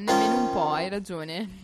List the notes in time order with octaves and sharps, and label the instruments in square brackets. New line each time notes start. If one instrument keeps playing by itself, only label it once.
[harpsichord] D#3 F3 C#4 F4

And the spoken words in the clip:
nemmeno un po', hai ragione.